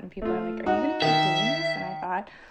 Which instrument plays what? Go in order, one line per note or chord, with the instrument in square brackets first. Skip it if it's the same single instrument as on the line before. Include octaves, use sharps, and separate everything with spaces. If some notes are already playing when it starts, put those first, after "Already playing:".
[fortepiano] A3 F4
D#4 F#4
[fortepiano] D#3 [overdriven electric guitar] E5